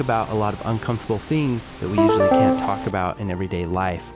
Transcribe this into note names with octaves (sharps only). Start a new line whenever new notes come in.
E4
A4
D5
C4